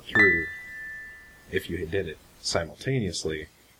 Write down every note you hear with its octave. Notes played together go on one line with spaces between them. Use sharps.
A6 B6